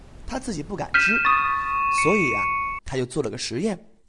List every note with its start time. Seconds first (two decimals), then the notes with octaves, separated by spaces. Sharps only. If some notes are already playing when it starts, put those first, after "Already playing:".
0.94 F6 G6 B6 D#7 E7
1.25 C#6 D#6 A6
1.98 C#7